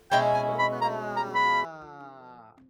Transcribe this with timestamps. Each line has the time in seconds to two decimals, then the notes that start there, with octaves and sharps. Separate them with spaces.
0.11 B2 G#3 C#4 E4 G5
0.34 G#5
0.59 B5
0.81 A#5
1.17 A#5
1.35 B5